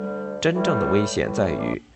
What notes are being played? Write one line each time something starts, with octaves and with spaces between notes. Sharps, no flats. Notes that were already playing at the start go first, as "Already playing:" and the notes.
Already playing: D2 D3 G3
A2 E3 G3
A2 E3 G3
D4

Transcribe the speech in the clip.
：“真正的危险在于